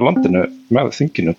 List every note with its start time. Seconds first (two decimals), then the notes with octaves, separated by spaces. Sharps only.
0.16 C4
0.78 F5